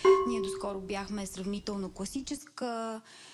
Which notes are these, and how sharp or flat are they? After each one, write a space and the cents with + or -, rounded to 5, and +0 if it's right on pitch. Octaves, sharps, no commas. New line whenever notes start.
G4 -30 C6 +0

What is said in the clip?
Ние доскоро бяхме сравнително класическа